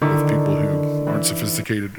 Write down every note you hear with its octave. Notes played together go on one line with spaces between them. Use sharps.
D3 D#3 E4 C#6 D6
E3